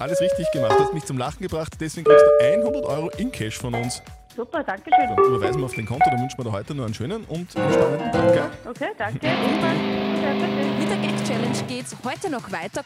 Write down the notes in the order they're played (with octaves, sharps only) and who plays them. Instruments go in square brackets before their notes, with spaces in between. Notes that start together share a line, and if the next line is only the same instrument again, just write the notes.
[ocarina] C#5
D#5
C#5
[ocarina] G4 [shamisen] G#4
[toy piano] A4 D5
F#5
[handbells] F#5
G4
F#4
D7
F#5
[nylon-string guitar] G#2 D#3 F#3 G3
F3 G3 B3 E4 F4 A#4
D5
D#3 A#3
A2 C3 F3 G#3 B4 C5
D3 D4
[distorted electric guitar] G#2 C3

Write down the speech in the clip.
Alles richtig gemacht. Du hast mich zum Lachen gebracht, deswegen kriegst du 100 Euro in Cash von uns. Super, danke schön. So, überweisen wir auf dein Konto, dann wünschen wir dir heute nur einen schönen und entspannenden Tag, gell? Okay, danke. Ebenfalls. Okay, bitte. Mit der Gag-Challenge geht's heute noch weiter.